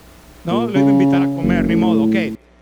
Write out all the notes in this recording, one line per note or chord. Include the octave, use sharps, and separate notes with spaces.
A#2
C#3
F#1
A2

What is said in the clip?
No, lo iba a invitar a comer, ni modo, ok.